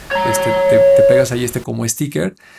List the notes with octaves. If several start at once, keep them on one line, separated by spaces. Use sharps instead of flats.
C#5 A#5